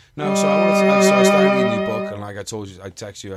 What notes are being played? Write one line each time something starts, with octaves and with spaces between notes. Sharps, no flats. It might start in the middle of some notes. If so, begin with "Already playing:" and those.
G3 D#5